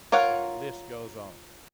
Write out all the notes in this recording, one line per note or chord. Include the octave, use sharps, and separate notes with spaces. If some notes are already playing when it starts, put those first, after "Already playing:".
F4 A#4 C#5 F5 F#5